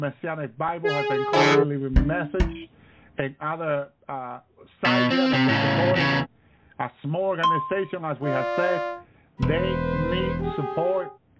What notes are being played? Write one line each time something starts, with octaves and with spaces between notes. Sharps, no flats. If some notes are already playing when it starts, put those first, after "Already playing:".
G#4
B2 D3 E3 E4 A4
D4
E4
B2
C4
C3
A2 C#3
E2 C#3
C6
F4 D5
E1 B4 C5
G4 G#4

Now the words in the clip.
Messianic Bible has been calling me, leaving me message, and other uh, side there that was supporting a small organization, as we have said, they need support.